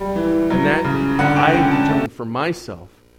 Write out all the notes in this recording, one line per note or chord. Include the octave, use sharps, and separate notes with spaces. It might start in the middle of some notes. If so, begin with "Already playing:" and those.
Already playing: G3
E3
F#3
C#3
D3 F#5
G5
C#4 G5
A5
A3